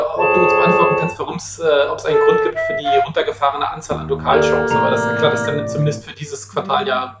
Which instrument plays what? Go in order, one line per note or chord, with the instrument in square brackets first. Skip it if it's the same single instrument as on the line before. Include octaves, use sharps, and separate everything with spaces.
[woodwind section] F2 G#4 C#5 A5
[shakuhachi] A4
E5
F5
[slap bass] D#2
[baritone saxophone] A#3 [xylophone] G4 A4 [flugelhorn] D5
[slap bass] A2 C3 E3 [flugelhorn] D5 [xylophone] A#5
[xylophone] A#6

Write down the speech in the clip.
ob du uns beantworten kannst, warum es äh, ob es einen Grund gibt für die runtergefahrene Anzahl an Lokalshows. Aber das erklärt das dann zumindest für dieses Quartal ja.